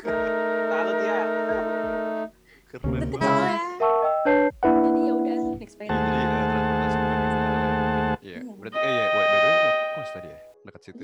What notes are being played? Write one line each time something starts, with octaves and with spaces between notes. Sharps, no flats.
A3 D#4 A#4
D2 C3 A#3 C#4
C#3 G#3 E4
A#4 E5 F#5 A5 C#6 E6
D#5 G5 E6
D4 B4 C#5 A5 G6 C7
A#3 D4 E4 B4 F#5
D#2 A3 G#4 C5 F#5 A5
D#5 G5